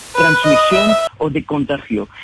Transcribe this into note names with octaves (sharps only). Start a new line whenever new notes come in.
B4
D#5
E5